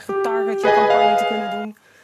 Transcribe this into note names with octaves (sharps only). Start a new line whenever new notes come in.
G4
G#4 B4 D#5 G#5
F5